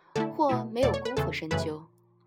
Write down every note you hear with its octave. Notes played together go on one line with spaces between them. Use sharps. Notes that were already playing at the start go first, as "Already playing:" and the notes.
D3 A3 E4 A4
B2 A3 E4
E2 B2 A3 D5
C#5
B4
E2 C#3 E3 A4
F#2 C#3 E3 A3 E4 B4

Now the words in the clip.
或没有功夫深究。